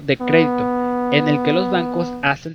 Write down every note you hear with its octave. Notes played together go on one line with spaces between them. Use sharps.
B3